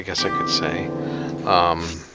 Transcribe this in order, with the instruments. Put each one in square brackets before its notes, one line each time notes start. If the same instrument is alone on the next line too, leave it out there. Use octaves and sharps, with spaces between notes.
[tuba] E2 [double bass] D3 [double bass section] F3 B3 C4 [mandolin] G4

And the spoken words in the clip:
guess I could say, um,